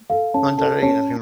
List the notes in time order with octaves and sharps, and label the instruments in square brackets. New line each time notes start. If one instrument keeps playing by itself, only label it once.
[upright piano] A4 [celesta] F5
[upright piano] C#4 [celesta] A5
[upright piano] A4 [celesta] A5
[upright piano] C#4 [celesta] A5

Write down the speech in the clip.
no entraréis en el reino